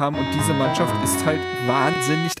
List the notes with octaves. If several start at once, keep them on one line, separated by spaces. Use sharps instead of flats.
F#2 D#4
F#2
G#2
C#3
D#3 E4
B2
G#2
F#2
F#4